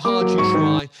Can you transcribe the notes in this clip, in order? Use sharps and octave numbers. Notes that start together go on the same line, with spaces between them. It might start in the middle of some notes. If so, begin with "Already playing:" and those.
A#3 D6
F#3
G#2 C#6
D#3